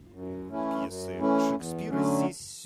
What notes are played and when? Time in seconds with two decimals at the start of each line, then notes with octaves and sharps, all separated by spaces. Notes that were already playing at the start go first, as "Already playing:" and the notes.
0.12 F#2
0.48 E3 A3 C#4 E4
0.84 F#2
1.19 E3 A3 C#4 E4
1.55 E2
1.90 D3 F#3 A3 C#4